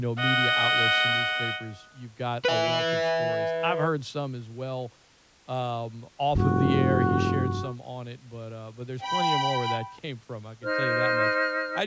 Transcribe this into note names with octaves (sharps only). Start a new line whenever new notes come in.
D#5 F#5
B4 E5
F1 G2 F#4
G5 B5
D#4 C5 F6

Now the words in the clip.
know, media outlets and newspapers. You've got a wealth of stories. I've heard some as well um, off of the air. He shared some on it, but uh, but there's plenty of more where that came from. I can tell you that much. I